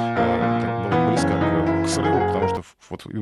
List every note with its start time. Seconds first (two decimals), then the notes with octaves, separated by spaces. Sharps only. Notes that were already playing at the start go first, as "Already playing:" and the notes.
Already playing: A#2
0.16 A#1 A#3
0.42 A#2
0.67 A#2
0.91 E3 B3
1.16 F#1 C#4
1.41 E3 D#4
1.66 F#2 E4
1.92 F#1
2.04 G#4
2.13 F#4
2.17 F#1 G#4
2.42 A#4